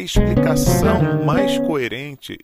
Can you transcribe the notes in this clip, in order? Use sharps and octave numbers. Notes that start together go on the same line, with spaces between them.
B1 G#3
D3 B3 C#4
A1 C3 F3 F#3
E2 G3 A3
D3 D#3
B3 C#4